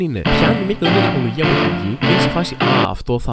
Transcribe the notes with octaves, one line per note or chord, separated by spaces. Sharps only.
F2 C3 A3 D4
A2 F3 D4 G4
D3 F3 A3 F4
C3 A3 D4
D3 G3 F4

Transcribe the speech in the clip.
είναι πιάνουν μια καινούργια τεχνολογία που έχει βγει και είναι σε φάση Α, αυτό θα